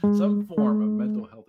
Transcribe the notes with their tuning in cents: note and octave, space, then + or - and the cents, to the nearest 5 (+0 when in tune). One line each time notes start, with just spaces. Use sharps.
G#3 -20
G#3 +40